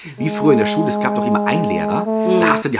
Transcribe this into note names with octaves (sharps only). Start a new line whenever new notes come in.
G#3
A3